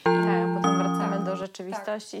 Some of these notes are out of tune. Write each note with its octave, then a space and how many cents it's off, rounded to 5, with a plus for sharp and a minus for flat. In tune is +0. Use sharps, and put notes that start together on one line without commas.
F3 +0 F4 -10 A#5 -10
F3 +0 C#4 +0 D#6 +0